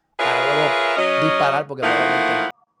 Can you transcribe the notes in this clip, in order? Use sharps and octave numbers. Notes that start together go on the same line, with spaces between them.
F4 G#4 A#4 B4 C#5 E5
F#3 C#4 D#5
E3 F3 A3 A#3 D#4 F#5